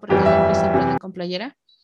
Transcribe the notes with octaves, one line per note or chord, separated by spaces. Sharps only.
G1 F2 E3 G3 G4
E5
C3 E3